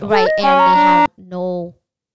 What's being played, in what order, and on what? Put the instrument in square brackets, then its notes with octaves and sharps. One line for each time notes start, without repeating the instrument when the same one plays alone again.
[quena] A4
D#5
[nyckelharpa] C#4 [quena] G#5
[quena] A#5
[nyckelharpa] D4